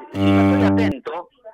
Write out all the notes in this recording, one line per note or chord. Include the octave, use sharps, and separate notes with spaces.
G2